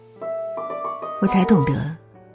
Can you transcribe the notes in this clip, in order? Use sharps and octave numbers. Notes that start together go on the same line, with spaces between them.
E5
D6
D5
C#6
D#5
B3
A#4
B5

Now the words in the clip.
我才懂得，